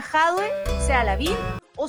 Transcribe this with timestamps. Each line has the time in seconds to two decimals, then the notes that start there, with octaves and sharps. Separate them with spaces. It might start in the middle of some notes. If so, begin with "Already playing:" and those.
0.37 G3
0.66 C2 E3 B4
1.26 A2 C3 F#3 G3 F#4
1.42 A1